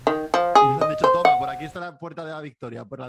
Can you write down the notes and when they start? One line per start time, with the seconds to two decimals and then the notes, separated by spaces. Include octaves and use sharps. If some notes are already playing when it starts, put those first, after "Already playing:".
0.07 D#3
0.34 F3
0.55 G#4
0.81 D#5
1.04 C5
1.25 F#5